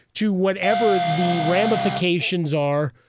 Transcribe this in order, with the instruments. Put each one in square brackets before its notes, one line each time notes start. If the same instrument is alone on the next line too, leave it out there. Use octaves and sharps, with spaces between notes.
[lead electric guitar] C2 F5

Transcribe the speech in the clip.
to whatever the ramifications are